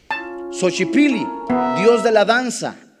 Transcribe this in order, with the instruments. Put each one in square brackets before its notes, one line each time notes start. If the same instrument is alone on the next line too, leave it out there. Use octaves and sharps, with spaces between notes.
[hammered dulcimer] C#4 F4 [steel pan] A5
[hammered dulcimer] E3
C#4 A4 A#4
[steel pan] B3 [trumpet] E5 [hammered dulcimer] F5 A#5
[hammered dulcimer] D#5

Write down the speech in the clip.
Xochipili, dios de la danza,